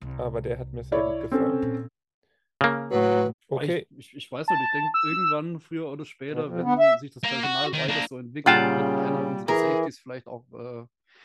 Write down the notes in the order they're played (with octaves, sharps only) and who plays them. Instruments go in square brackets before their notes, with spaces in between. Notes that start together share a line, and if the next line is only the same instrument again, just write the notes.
[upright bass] C2
[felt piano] E4 C#5 D5
C4 C#4 A4
[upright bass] A#2
[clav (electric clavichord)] C#3 A#3
[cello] A2 [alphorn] F#3 [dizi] B4
[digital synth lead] A5
E6
[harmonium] B2
F2
B3
E5
[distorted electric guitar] A#3
F#4
D#3
A#3 D4
[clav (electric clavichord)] A#2 F4 A5 [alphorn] C#3 [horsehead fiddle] G3 [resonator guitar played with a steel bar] F#5 G5
[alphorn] E3 [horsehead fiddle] G#4 [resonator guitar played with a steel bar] A#4